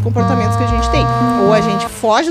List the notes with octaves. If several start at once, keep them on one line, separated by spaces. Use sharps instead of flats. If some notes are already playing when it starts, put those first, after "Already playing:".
Already playing: G#2
F#3 A#3
G#2
B1
B2
B3
E3